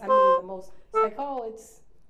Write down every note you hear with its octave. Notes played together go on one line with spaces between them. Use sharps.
C5
A4